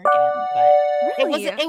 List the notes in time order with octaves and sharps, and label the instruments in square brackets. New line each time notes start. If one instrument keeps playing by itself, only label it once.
[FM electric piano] D5 F#5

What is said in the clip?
again, but really? it was it